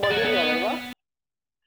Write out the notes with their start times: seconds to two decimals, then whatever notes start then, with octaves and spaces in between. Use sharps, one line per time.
0.04 D5
0.10 F#4
0.17 C#5
0.24 B3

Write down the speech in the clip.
Bolivia, ¿verdad?